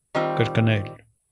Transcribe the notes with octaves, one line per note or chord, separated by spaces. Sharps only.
D#3 G3 C4 F4